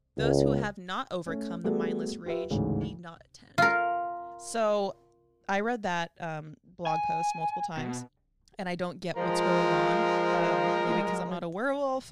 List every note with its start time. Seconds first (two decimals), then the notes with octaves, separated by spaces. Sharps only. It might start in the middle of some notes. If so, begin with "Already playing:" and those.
0.18 C#2
1.26 A3 C#4
1.64 G3 A3 B3 F#4 G#4 A4
2.26 F4 G4 B4 E5
2.51 A1 D2 G#2 C#3
3.58 F4 A#4
6.87 G#5
7.77 B2
9.16 F3 G#3 A#4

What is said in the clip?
Those who have not overcome the mindless rage need not attend. So I read that um, blog post multiple times and I don't get what's going on. Um, maybe because I'm what- not a werewolf.